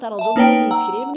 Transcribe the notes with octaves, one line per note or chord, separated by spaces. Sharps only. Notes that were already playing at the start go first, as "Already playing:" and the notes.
E5 A5
A#3 D#4 B4 C#5 G5 D7
F#5 A#5 E6